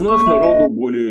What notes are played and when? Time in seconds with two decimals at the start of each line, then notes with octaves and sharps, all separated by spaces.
0.08 A#3 C#6
0.26 C#4 F#4 E5
0.43 A#3 D#5